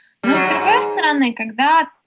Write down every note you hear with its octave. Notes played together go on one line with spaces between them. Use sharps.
G3
F#3
G#2